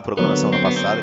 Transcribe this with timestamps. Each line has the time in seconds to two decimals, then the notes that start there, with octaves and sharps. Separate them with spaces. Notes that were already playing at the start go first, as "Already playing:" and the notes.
0.17 D3 F#3 A#3 B3
0.52 C4
0.65 B3
0.76 C4